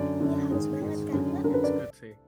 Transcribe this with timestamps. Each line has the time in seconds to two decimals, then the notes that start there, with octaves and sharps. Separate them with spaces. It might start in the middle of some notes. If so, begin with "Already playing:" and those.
Already playing: F#2 D3 D5
0.20 F#2 D3
0.51 G#2 D#3 G#4
0.82 G#2 D#3
1.13 F#2 D3
1.44 F#2 D3 A#4
1.54 B4
1.64 D5